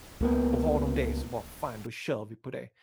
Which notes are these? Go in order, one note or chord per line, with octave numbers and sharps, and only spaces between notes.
C#2 A#3 B3